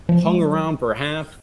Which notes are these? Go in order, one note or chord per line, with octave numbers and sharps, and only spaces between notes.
F3
G#3
F#3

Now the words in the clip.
hung around for half.